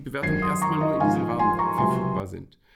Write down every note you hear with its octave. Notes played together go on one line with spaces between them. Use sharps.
G#1 F#2 D#3 G#6 C7
C6 D#6
A#5 C#6
D#5
G#1 G#2 F3 F5 G#5
G#5 C6
A#5 C#6
C#2 C3 F#3 G#5 C6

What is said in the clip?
Bewertungen erstmal nur in diesem Rahmen verfügbar sind.